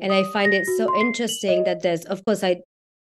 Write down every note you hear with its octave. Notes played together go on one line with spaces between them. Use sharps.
D#6
A#6
F#4
C6
C7
F#7
D#5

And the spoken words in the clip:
And I find it so interesting that there's, of course, I